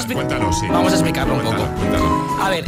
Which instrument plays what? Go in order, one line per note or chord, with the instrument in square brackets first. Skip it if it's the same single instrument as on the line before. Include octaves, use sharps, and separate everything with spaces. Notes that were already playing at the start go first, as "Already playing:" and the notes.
Already playing: [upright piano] A5
F#3 B3 D#4
E3 A#5
G3 C4 D#4
E3
A3 D4
B2
G#3 C4 D#4
C6
C#3 B5
B5
E3 G#3